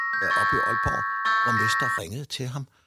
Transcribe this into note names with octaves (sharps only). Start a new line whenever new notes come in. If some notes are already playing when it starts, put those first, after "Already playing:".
Already playing: C#6 E6 A#6
G6
G#6
C#6 E6 G6 A6
C#6 E6 G6 A6
A#6